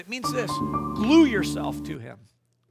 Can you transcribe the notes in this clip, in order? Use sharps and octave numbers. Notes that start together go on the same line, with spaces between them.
D3 D6
C6
D2
D6
D2
D3